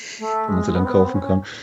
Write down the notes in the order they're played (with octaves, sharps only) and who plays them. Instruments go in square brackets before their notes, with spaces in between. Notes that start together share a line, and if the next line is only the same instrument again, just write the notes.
[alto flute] A3
G#3
B3
C4
B3
C4
C#4
C#4